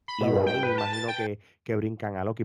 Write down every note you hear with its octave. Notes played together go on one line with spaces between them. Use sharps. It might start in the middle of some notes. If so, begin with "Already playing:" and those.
B5
B2
G2
G5
B4
A5
A6
G5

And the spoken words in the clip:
y de ahí me imagino que, que brincan a Loki.